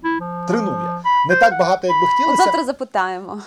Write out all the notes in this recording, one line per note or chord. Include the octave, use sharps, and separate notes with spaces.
E4
F3
B5
C5
F#5
B5